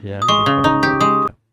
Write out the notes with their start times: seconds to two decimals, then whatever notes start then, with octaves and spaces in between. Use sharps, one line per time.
0.22 D#6
0.28 G#3 C#6
0.46 C#3
0.64 D#4
0.83 G4
1.00 G#3 D#6